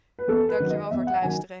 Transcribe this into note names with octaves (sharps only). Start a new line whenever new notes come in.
B4
E2 A4
B4
D#3 F#3
D#5
E2 E5
F#5
D#3 F#3 G#5